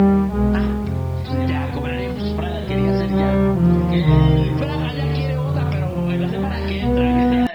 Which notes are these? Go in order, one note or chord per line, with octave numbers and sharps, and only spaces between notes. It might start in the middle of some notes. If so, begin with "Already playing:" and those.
Already playing: D#2 G3
C2 B2 G#3
F2 C3
F2 C3 C4
D2 C3 B3
D#2 G#3
C2 B2 G3
D2 C3 G3
D#2 F3
C2 C3 D#3
D#2 D#3
D#2 D3
F2 C3
D2 C3 F3
D#2 G3
C2 B2 B3